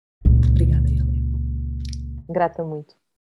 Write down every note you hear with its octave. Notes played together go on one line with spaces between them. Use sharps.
C#2 A#2